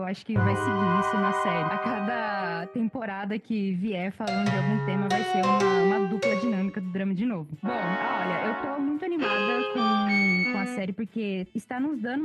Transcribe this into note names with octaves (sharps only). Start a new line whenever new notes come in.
G#2 G4 D#5 F#5 B5 C6 F#6
F5
C#3
F#4
C4
G4
C#5
A3 C#4 D#4 F4 F#4
G#4 C5
G5 D6
C#7
B3